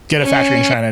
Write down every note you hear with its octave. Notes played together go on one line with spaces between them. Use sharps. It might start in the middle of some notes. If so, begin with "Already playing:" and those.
C#4